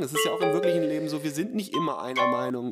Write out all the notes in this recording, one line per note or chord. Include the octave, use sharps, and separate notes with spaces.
A4 C#6 B6 C7 F7 F#7
G#4 C#5 G5
C5
C6
D5 G5 C6 C#6 C7 C#7